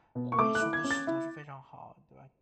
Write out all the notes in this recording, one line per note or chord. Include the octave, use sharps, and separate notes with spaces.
B2
C#6
A3 D6
F#6
E4
G#6
C#4
A6
E4